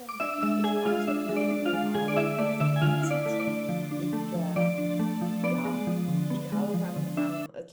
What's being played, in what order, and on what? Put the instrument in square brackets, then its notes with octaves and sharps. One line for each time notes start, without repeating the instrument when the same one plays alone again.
[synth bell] D6
D4 E5 E6
G#3 E5 E6
D4 G#4 G#5
G#3 F4 F5
D4 E5
G#3
D5
D4
F4 F5
G#3
D3 G#4 G#5
D5
E4 E5
A3 D5
D3 E5
G#5
D3 F4 F5
E4
D5
A3
D5
D3
F3
D4
A3
F3
F3 D5
D4
A3
F3
B3 D5
G#3
F3
D3
B3
G#3
F3
D3
D4 E5